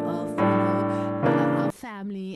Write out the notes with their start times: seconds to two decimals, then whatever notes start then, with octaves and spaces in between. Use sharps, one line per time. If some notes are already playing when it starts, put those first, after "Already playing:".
Already playing: A#2 F3 A3 D4
0.38 A2 G3 D4
1.23 C#3 E3 A#3 D4